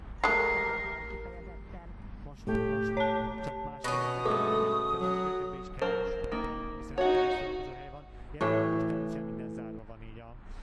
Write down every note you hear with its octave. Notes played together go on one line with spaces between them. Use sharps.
G#3 A3 G4 A#4 C7
A2 A3 G4
C#5 A5
B2 C#4 D#6
G2 G#3 A3 A4
F#3
F#3 A#4 C5
D#3 A#3
D#4 F#4 C#5 F#5
A2 E3 G4